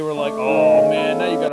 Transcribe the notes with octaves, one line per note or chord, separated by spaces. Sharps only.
A3 D4
D#3 C5 D#5 F5
C#4 G#4
B3 A4 F5
C#4 D6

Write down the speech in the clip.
were like, "Oh man, now you got